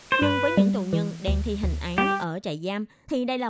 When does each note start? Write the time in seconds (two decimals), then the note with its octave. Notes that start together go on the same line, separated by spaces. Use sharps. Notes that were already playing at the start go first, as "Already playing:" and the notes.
0.12 C5
0.22 G2 B4
0.57 G3
0.93 E3
1.28 D2
1.64 D2
1.98 G3 G4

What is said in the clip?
Nhưng với những tù nhân đang thi hành án ở trại giam thì đây là